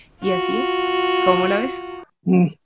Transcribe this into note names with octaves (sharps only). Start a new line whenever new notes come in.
F4 F#4